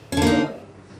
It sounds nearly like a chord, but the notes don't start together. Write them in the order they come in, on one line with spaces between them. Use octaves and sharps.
C#4 D3 A#3 D#4